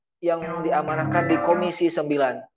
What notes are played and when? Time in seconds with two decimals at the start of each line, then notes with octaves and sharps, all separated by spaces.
0.42 F3
0.88 C#3
1.02 G#2
1.13 E6 A6 B6
1.29 C4 D5 F5 D6
1.50 G#3